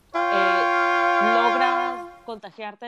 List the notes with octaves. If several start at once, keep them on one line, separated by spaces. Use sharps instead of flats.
F4 C#5 F5 G5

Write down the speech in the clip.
Eh, logras contagiarte